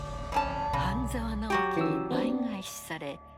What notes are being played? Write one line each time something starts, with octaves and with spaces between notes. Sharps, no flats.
F2 C#4 A5
B1 C#3
F#3 F#4 G4
E3 C#4 E6
B3 C4 D4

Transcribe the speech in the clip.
半沢直樹に倍返しされ